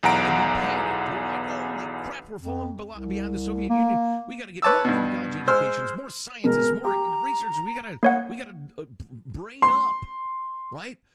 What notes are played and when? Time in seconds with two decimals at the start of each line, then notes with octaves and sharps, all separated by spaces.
0.03 B1 E2 F#5 A#5 D7
2.38 F2
2.87 C2
3.69 A#3
4.62 B4 C#5 A5 D6 E6
4.85 G2 B2
5.47 G#3 C5 E6 F6
6.44 B2 G#3 A#4
6.84 G4 A#5
8.03 A#3 C#5 F#5
9.62 C6